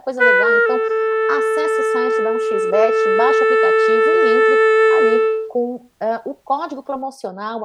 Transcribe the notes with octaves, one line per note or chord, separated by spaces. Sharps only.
B4
A#4
A4
A4
A4